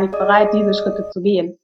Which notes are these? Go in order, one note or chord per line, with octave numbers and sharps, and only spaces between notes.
G#4 D5 D#5 D#6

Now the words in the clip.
nicht bereit, diese Schritte zu gehen.